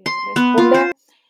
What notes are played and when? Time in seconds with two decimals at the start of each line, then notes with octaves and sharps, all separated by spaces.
0.06 C6
0.36 B3
0.58 F4
0.74 C5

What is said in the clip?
responder.